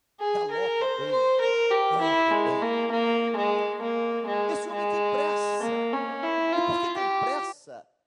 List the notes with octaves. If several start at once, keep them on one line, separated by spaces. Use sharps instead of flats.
G#4
A#4
C5
C5
A#4
G4
E4
G#3
A#3
A#3
G#3
A#3
G#3
G#3
A#3
C#4
E4
F4
G4